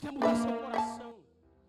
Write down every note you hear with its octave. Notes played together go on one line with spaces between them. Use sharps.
A#3 D4 B4 E5
E5 F#5 A5